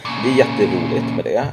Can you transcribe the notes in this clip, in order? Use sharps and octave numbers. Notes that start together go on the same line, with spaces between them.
A#2 C#3